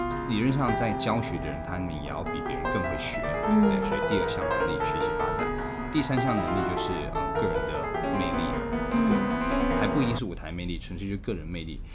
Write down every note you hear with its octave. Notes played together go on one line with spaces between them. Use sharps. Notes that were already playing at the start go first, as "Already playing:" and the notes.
Already playing: B2 F4
C#2
B2
C#2
E3 G4
C3
D2
E1
E3
C#3
D#2
E1
B2 G#4
C2 G4
B2 C5
C2 E5
A#1
E5
D#3 D5
G#4
G#2 A4
A#1 A#4
A1 A4
B4
E3 B4
A#4
G#2
A1 C#5
C5
D3 A#4
D2 A4
D3 A#4
D2 A4
B2 G#4
C2
B2
C2
G1 G4
D#4
E3 E4
F4
G2 F#4
G1 A4
E3
C#3 A4
E2 A#4
E1 B4
A#1 A4
G#4
E3 G4
C#4
A2 C4
A#1 B3
C#2 A#3
E3 B3
C#3 C4
C#2 B3
E3 B3
C4
C3 C#4
B3
E2 A#3
E1